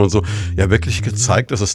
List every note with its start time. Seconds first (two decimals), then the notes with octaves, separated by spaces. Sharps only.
0.13 F2
0.28 G#2
0.42 F2
0.56 E2
0.70 E2
0.85 F2
0.99 G#2
1.20 B2